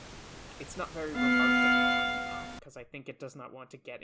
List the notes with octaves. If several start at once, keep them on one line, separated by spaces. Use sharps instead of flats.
B3 F5